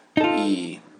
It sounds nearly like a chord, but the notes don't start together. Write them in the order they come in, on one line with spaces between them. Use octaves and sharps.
D#4 A4 F4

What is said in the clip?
y